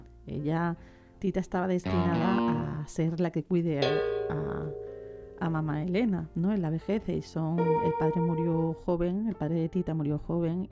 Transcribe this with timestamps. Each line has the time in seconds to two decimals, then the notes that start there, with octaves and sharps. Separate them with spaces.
1.86 F#2
2.14 A#2
3.82 G4 G#4 A#4 C#5 D#5 F#5
7.58 A#4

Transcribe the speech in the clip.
Ella, Tita estaba destinada a ser la que cuide a, a mamá Elena, ¿no? En la vejez y son, el padre murió joven, el padre de Tita murió joven,